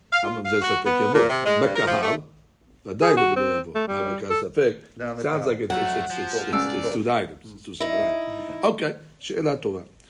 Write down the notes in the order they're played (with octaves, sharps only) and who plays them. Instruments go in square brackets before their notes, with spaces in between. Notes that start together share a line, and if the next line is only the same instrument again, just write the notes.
[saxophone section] F5
F4
F5
F#4
B3
A#2
C3
G#3
G2
A#4
F3
A3
[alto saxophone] G#4
F#4
C4
A3
G3
A4
[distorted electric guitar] F2 A3 [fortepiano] F#3 [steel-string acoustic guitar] F#5
[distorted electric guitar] F3
[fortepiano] C#2 E6 [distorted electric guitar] D5
[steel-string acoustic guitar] D#4 E4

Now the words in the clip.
הממזר ספק יבוא. בקהל, ודאי הוא דלא יבוא. הבקהל ספק. Down the Sounds kahal. like it's, it's, it's, it's, Both. it's, It's it's both. two items. It's two separate items. Okay, שאלה טובה.